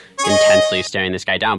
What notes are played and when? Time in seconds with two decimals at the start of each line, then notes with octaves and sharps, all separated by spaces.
0.19 C#5
0.24 G#4
0.29 D#5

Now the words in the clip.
intensely staring this guy down.